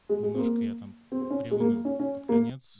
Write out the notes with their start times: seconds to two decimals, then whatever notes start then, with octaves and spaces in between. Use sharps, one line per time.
0.09 G#3
0.23 G#3
0.34 C4
0.39 A#3
1.12 C4
1.22 C4
1.30 C#4
1.51 G#3
1.60 A#3
1.85 C#4
1.99 C#4
2.29 A#3